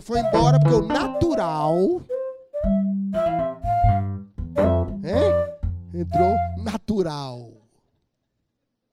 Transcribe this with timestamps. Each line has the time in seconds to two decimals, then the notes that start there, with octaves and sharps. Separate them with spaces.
0.15 C3 F5
0.23 E5
0.32 E3 D5
0.39 D3 E5
0.65 E3
0.77 C4
0.90 D4
1.01 C4
1.14 D5
1.31 E5
1.41 E5
1.47 F5
1.58 F5
1.64 E5
2.10 B4
2.14 C5
2.54 D5
2.63 G3 E5
3.14 F3 E5
3.26 E3 F5
3.38 C3 E5
3.64 A2 F5
3.83 A2
3.88 G2
4.38 E2
4.56 G2 D5
4.63 F2 E5
4.88 G2
5.13 F2 D5
5.63 F2
6.13 F5